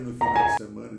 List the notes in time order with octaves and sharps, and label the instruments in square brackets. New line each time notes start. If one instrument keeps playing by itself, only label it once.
[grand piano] A#5
G#5